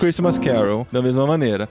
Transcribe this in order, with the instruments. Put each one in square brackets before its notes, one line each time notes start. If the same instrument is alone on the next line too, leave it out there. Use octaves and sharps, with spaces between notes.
[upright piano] A#2 F#3 C4